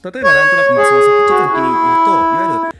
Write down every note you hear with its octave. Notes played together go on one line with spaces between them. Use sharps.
C#5
G#4
F#4
E4